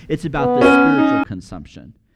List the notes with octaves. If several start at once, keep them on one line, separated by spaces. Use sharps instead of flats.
B3
C#4
D#4